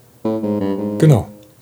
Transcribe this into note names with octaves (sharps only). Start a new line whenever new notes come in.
A2
G#2
G2
G#2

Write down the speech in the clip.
Genau.